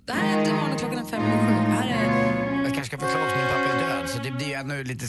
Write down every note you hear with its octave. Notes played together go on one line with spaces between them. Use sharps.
D#3 F3 G#3 D#4
A2 G#3 A#3 D#4 F4
D2 B2 F#3 B3 F4 C#5
C#4
C#4 F#4 C5